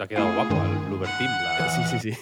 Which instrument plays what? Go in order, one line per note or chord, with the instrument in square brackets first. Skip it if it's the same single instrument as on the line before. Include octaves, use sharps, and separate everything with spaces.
[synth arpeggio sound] A3 E4 F5 [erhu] G#4
[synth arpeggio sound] G2 D#3 G#3
[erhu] F#5
[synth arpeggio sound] E3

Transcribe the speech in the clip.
ha quedado guapo al Bluebird Team la, Eh, sí, sí, sí.